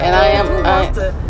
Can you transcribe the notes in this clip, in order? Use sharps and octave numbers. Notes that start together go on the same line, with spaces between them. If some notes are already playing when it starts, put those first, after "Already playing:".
Already playing: G#3
F3 D#5
F3 D5
F3